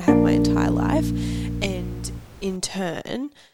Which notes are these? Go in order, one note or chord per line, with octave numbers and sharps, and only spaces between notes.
A#1 A#3 D4